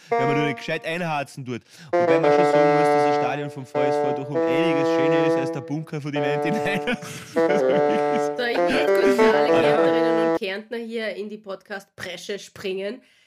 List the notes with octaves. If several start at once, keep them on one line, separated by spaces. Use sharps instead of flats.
A#3
F3
E3
D3
D3
D3
D3
E3
D3
E3
D3
C3
D3
F3
D3
G3
G3
A3
D3
E3
D3
E3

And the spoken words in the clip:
werden wir dort gescheit einharzen dort. Wobei man schon sagen muss, dass das Stadion vom VSV doch um einiges schöner ist als der Bunker von den 99ers. Das muss man wirklich sagen. So, ich muss jetzt kurz für alle Ah, ja. Kärntnerinnen und Kärntner hier in die Podcast-Presche springen.